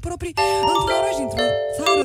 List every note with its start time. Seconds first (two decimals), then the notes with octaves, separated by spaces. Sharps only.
0.37 G4 D5 F5 A5
0.50 A5
0.63 A#5
0.75 D6
0.87 A4 C5 E5 G5 F6
1.37 A4 D5 F5
1.86 G4 F5 D6